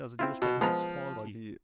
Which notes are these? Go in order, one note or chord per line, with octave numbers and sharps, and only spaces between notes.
C4 E4 F4
B2
F3 G#3 B3 A#5